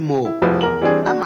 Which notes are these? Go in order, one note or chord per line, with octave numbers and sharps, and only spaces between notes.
E4
F1 C2 F3 G#4 B4
E2 A#4 F#7
E3 G3 C4 D4 G#4
D4 F#4